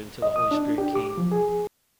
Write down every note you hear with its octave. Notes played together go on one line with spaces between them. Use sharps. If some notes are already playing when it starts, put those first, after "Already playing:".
D#5
D#6
D4
G4
D6
F3
G#4